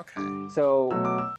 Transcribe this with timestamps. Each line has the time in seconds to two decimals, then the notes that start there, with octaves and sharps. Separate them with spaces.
0.16 G2 D3 G3 D6
0.91 B2 F#3 A3 E6
1.05 D6
1.18 E6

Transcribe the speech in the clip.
okay. So